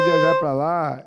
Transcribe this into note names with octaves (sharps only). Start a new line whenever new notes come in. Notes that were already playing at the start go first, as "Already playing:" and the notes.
Already playing: C5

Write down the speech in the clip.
viajar para lá,